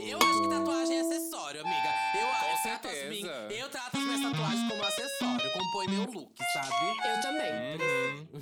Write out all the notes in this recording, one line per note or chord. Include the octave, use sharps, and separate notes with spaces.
E4 C#6
G5 A5
C#4
D#3
A#3
C#5
D#5
C#5
B3
D#5
A#5
G3
F5
F5 C#6
F#5 G#5
D#5
B4 C5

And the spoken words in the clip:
Eu acho que tatuagem é acessório, amiga. Eu, Com eu, trato as minhas, eu trato as minhas tatuagens como acessório. Compõe meu look, sabe? Eu também. Uhum.